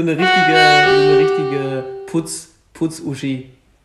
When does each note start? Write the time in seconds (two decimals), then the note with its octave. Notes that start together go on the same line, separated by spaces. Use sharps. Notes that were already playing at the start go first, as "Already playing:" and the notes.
0.20 F#4
0.52 F#4
0.85 G4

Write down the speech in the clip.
eine richtige, so eine richtige Putz, Putz-Uschi